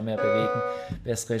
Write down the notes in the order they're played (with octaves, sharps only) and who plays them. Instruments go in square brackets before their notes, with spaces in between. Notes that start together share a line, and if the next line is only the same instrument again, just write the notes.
[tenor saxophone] B3 [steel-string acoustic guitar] C#5 F#5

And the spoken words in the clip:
mehr bewegen, bessere